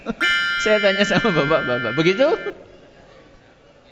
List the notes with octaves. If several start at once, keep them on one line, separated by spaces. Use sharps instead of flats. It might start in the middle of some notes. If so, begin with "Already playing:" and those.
F6 G6 A6 C7 D7 F#7